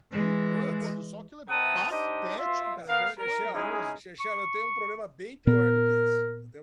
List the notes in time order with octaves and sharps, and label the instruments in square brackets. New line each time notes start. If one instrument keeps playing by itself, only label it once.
[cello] E3 G#3
[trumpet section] C4 F#5 A5 A#5 D#6
D4 D#4 G4 C5 D#5
F4 E5 C6
B3 A#4 F5
A#4
G#3 C#4 D#4 E4 G#4
[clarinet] C#6
[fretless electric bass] A#2 B3 [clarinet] A#4